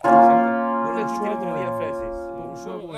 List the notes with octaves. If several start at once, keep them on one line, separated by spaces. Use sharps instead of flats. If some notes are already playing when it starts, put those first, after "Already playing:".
A#3 C#4 F4